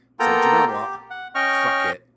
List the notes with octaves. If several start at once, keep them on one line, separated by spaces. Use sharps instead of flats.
A#3 B3 F4 A4 G5 A#5
G4
F#5
C#4 D#5 G5 C#6 F6